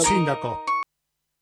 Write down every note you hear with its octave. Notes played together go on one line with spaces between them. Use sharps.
D#4 A#4 D#5 A#5
C#6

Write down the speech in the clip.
sindaco.